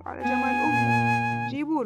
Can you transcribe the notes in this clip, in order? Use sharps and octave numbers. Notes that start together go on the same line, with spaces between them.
B3 G#5
A#2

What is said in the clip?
وعلى جمال أمه. جيبوا